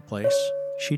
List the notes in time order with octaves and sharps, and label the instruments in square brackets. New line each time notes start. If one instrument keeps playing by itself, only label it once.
[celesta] C#5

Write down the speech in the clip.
place, she